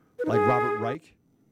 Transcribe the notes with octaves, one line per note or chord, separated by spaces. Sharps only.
B4
D#4
G#4